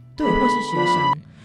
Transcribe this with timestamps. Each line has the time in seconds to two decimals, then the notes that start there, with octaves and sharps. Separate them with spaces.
0.22 D3 G#3 B3 B5
0.73 F3 B3 D4 B5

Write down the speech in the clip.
对，或是协商。